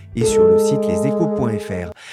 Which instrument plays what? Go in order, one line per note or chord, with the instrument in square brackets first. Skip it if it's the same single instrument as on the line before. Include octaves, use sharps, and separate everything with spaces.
[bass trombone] G#3 [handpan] A4